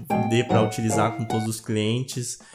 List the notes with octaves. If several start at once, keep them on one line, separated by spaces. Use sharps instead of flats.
B2 G#3 G5
G#2 D#3 F#3 F#5
D#2 C#3 E3 F5
F#5